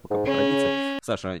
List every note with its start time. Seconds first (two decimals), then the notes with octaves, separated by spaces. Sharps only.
0.11 G#2
0.26 C#3 C#4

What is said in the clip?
пока по традиции. Саша,